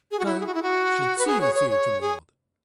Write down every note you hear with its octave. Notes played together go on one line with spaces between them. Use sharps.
G#4
F#4
E4
G#4
F#4
E4
F#4
B4
G#4
C#5
C#5
C#5
G#4